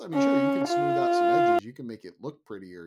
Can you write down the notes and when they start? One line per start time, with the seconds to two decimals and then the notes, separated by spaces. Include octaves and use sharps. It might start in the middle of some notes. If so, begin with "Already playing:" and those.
0.14 C#4
0.68 F4